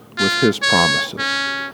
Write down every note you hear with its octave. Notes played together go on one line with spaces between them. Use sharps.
F4
C#5
C#4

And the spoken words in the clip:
with His promises.